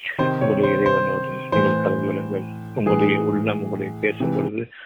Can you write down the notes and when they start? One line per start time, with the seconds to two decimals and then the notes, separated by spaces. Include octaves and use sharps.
0.18 C3 D#3 C5
0.41 C#5
0.63 C5
0.86 C5
1.52 A2 E3 C5
2.86 A2 E3 G#4
4.20 C3 E3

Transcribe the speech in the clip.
உங்களுடைய இறைவனோடு நீங்கள் கலந்து விடுங்கள் உங்களுடைய உள்ளம் உங்களுடைய பேசும் பொழுது